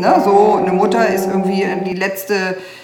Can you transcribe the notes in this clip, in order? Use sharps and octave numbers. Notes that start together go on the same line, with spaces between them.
F#3 G3 D#5 F5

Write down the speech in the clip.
Ne? So eine Mutter ist irgendwie die letzte